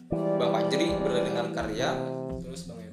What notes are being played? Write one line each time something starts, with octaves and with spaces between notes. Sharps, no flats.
E3 F3 G3 G#3 D5
C3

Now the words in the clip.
Bang Fajri berada dengan karya terus bang Ebo.